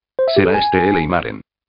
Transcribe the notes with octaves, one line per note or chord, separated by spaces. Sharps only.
C5
E5
G4
A4
G#5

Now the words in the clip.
Será este él y Maren.